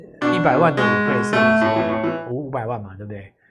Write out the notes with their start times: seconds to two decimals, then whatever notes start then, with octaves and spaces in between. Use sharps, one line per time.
0.21 B2 D4
0.50 B2
0.77 B2 G#3
1.05 B2
1.33 B2 A3
1.62 A2
1.76 E3
1.89 A2
2.03 E3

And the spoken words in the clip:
一百万的五倍是五十万嘛，五五百万嘛，对不对？